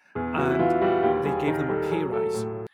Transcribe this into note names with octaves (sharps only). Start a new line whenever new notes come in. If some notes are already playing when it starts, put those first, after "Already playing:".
E2 G#4
E3 F#4
E4
E3 F4
G3 F#4
D#2 G4
G3 G#4
D#3 A#4
G3 A4
F#3 G#4
A3 A4
A2 A4